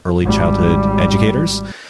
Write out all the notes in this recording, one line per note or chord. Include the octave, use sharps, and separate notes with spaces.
G#1 G3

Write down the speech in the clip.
early childhood educators.